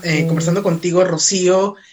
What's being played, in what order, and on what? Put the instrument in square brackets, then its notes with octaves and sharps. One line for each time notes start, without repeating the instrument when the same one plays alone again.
[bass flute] E3